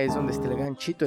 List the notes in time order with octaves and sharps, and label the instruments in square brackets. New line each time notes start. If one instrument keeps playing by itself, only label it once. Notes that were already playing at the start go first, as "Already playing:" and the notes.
[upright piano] D#2 C#3 G#3 A5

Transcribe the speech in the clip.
es donde está el ganchito,